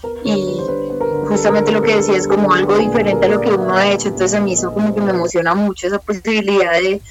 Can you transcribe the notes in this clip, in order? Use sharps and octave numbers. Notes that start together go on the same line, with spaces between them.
B3 A#4
D3 C#5
G3 B4
C5
D3 B4
B3
A#4
D3
G3 A4
A#4
D3
A#4
B3
A4
D3 A4
G3
G#4
D3
B3 G4
G#4
A#2
A4
G3 A#4
A#2 D5
B3
E5
A#2
G3
A#2
B3
A#2 D#5
G3
C5
A#2
B4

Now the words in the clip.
y justamente lo que decía es como algo diferente a lo que uno ha hecho, entonces a mí eso como que me emociona mucho esa posibilidad de,